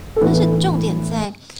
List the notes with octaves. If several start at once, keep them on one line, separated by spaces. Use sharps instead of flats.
A4
A2 E3 B3 D4 B4